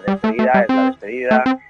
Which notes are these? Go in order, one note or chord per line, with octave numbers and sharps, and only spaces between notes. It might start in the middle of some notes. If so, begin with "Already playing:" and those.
G3
A3
A3
G3
C4
A3
C4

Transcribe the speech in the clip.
despedida, es la despedida,